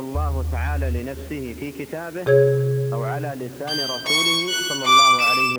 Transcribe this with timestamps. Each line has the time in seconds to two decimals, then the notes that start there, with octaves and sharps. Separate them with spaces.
0.14 D#2
2.26 C3 G#4 C#5 G#6
3.68 G6
4.07 C#6
4.49 F#6
4.85 D6
5.21 E7